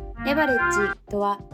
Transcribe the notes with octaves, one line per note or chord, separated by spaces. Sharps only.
A#3
G5
F4
G4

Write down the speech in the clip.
レバレッジとは、